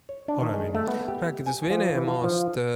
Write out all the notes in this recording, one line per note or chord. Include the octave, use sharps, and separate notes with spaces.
C#5
D4
D#3
G#3
A3
B3
G4
G#5
F3
E3
F4
F3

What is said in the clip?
paremini. rääkides Venemaast,